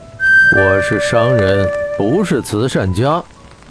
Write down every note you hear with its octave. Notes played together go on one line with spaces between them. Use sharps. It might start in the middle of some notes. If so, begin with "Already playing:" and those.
G6
D5